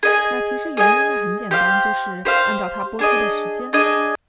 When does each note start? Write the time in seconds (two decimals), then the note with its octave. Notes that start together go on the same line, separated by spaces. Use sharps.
0.03 G#4 D#5 G#5
0.77 G#4 D#5 G#5
1.51 G4 C5 F5
2.25 G4 C5 F5
2.99 D4 G#4 D#5
3.73 D4 G#4 D#5